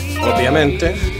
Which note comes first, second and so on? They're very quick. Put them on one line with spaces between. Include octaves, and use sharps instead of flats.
D#5 A#5 E6 C5 F5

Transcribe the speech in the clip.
Obviamente.